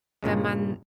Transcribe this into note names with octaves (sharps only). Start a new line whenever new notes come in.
G2 A#2 C#3 G#3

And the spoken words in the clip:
wenn man